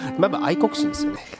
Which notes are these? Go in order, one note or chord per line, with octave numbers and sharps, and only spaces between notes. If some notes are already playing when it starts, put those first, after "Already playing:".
Already playing: C4
D4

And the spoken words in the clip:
まあやっぱ愛国心ですよね。